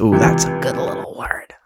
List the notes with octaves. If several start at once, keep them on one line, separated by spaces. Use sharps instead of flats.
C#2 C3 E3 G4